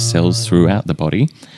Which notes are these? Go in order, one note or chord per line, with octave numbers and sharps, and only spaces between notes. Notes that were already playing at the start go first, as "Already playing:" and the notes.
Already playing: A#2
A2